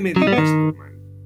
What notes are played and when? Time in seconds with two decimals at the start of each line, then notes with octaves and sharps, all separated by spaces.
0.16 F#3
0.22 D#4
0.27 G3
0.33 B3
0.38 D#3